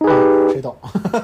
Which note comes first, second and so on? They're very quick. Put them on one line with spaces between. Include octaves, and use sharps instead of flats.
D#4 G#4 B4 G4